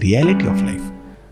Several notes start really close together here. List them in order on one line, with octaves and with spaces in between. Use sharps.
B4 G3 C#4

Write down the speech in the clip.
reality of life.